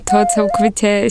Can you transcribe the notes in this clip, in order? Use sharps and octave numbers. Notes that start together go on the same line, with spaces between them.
F#5
F5
D5
F5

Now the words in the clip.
to całkowicie